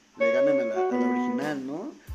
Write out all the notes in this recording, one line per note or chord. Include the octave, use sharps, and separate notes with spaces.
C#5
F#4
B3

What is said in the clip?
le la, a la original, ¿no?